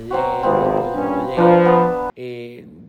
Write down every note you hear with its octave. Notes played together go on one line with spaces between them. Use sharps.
F#3 C4 F#4
G#1 C3 F3 B3 C4
G2 C#4
F3 D4 A#4 B4
B3 A5